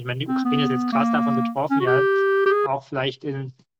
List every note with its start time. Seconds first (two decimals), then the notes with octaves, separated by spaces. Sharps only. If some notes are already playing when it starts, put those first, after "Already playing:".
0.29 C4
0.45 B3
0.93 A#3
1.71 C#4
1.81 F#4
1.87 G4
2.46 G4
2.49 G#4